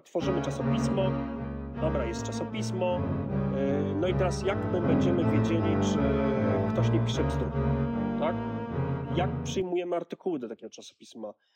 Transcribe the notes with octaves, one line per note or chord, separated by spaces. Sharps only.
D2 C#3 C#4
D2 C#3 A#3
C#2 C#3
C#2 C#3
C#2 C#3 A#3
A1 A2
A#1 A#2 A3
G1 F2 C#3
C#2 C#3 G3
G1 G2
C#2 C#3
A1 G2 A3
G1 F2 C#3
A#1 A2 A3
G1 G2 A3
D2 C#3
A1 G2
A#1 A#2
D2 C#3 A#3
D2 C#3 A#3
G1 G2
A1 A2
F1 F2 C#3
F1 E2 C#3 A#3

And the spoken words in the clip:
tworzymy czasopismo, dobra, jest czasopismo, yy, no i teraz jak my będziemy wiedzieli, czy ktoś nie pisze bzdur, tak? Jak przyjmujemy artykuły do takiego czasopisma?